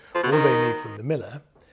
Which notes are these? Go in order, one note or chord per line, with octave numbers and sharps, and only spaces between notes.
F3
B2
D#3